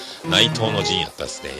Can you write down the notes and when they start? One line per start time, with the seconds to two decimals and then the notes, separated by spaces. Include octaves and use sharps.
0.24 E3
0.35 D#3
0.52 A#2
0.66 D#3
0.81 G#4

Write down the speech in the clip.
内藤の陣やったですね。